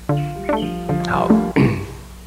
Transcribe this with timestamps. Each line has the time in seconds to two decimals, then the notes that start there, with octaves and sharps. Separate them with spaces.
0.09 D3 F4
0.36 G3
0.49 A3 D4
0.62 F3
0.89 D3 F3
1.16 G3
1.30 A3 A#3 D4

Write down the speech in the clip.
好，